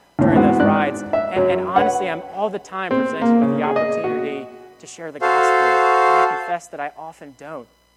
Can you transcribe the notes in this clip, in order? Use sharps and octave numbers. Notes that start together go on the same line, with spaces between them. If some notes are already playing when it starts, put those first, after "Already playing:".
D#2 A2
G#2 E3 B3 C4 F#4
G#2 D5 F#6
E5
F#2 F#3
B4 C#5 F#5
C4
A#3
C#3
G#4
D#5
F#4
F#4 A4 C5 F5